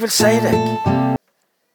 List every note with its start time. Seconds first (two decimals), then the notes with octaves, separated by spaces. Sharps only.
0.19 A#2 A3 A4
0.52 A4
0.86 C3 G3 A#3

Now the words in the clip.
vil si deg.'